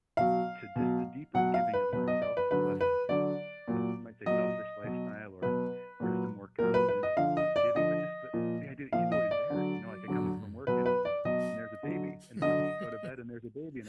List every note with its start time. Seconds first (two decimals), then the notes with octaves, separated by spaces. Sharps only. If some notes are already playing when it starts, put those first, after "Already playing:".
0.17 B2 F#3 F5
0.76 B2 F#3
1.34 B2 F#3 F#5
1.54 F5
1.73 B4
1.92 B2 F#3 B4
2.08 D#5
2.22 D5
2.37 B4
2.51 D3 F#3 B4
2.81 B4
3.09 D3 F#3 D5
3.68 A#2 F#3
4.26 A#2 F#3 D#5
4.84 B2 F#3
5.42 B2 F#3 B4
6.00 A#2 F#3
6.59 A#2 F#3 A#4
6.74 B4
6.89 B4
7.03 D#5
7.17 D3 F3 F5
7.37 D#5
7.56 D5
7.75 D3 F3 D#5
8.33 A#2 F3
8.92 A#2 F3 F5
9.12 D#5
9.31 D5
9.50 D3 F#3
10.08 D3 F#3
10.67 B2 F#3 B4
10.86 B4
11.05 D5
11.25 B2 F#3 D#5
11.83 D3 F#3
12.42 D3 F#3 D#5